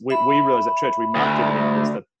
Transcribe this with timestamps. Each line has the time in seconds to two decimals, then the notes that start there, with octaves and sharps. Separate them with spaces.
0.10 E5 B5
1.16 D2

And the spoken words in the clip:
We we realized at church we marked everything. Oh, there's the